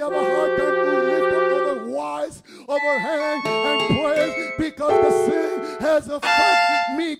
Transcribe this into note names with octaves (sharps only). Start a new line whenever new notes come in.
F3 F#4 G4
A5 B6
A5 C#6
A3 F7
G#4
C5 E5 C#7
F#4 G#4 A4 E5 G5
F5 A5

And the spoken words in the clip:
have a hard time to lift up our voice, our hand, and praise because the sin has affected me